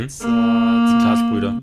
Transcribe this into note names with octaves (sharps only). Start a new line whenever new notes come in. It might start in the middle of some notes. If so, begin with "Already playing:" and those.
A#3